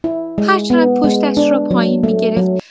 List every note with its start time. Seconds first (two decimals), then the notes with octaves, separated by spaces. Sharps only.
0.04 E4
0.38 G#3
0.70 B3
1.04 G#3
1.37 D4
1.71 F#3
2.03 A3
2.37 F#3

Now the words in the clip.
هرچند پشتش را پایین می گرفت